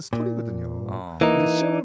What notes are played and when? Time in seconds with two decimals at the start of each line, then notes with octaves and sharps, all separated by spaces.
0.13 A#2
1.21 E3 A#3 D#4